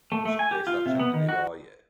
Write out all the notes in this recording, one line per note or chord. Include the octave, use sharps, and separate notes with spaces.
A3
A3
G#5
G4
F4
C3
B3
D#3
F#4